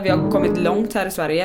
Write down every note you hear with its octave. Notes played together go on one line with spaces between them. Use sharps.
D#3
G3
A3
D4
G#3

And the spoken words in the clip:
Vi har kommit långt här i Sverige.